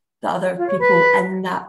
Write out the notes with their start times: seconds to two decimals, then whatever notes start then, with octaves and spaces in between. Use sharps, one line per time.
0.55 F4
0.67 C#5
0.79 B4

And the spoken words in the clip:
the other people in that